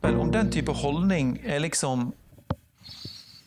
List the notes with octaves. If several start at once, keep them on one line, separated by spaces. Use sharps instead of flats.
B1 A#2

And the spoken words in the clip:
om den type holdning er liksom